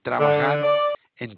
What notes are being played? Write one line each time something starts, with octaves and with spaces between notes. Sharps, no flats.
D3
D5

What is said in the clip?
trabajar en